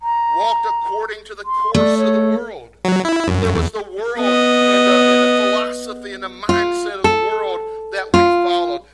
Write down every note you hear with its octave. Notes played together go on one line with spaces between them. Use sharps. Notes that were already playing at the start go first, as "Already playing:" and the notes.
A#5
C6
A3 D5
C#5
F#3
E4
F#2
E2
B3 D#5
F4
A4
F4